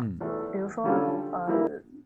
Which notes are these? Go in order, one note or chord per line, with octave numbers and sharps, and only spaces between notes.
E2 E3 A3
D3 G3 C#4 F4 A4
E3 G3 A#3 E4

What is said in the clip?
嗯。比如说，呃，